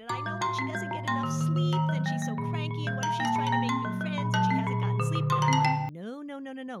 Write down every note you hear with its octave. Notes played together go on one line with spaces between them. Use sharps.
A2 D6
G3
A2 C6
C4
G3
A2
A#3 C6
D#3
D#3
D#3
D#3 A#5
F#3
A#3
A#3
A#2
A#2
A#2
G3
G3 A#5
A#3 A5
A#2
A#5
A#3
C4 C6
F#3
F#3
A#2
F#3 A5
C4
A#2
A#2
D3
D3
D3 C6
A#5
C4 A5
C4 G5